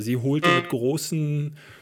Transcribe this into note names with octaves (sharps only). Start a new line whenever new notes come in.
F3